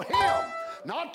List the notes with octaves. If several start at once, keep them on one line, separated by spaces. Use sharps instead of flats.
B5
G5
E5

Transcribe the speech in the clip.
Him, not